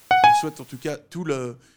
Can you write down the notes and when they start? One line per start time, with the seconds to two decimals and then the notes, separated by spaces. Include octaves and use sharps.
0.11 F#5
0.24 G#5